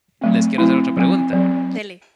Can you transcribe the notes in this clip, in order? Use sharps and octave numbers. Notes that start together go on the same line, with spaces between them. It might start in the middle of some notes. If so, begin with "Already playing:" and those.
F#3 A3 C4
F#3 A3 C4 E4
F#3 C4
F#3 C4